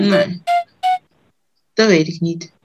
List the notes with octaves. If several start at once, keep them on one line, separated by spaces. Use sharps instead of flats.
D5
F5
F#5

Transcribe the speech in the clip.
nee. Dat weet ik niet.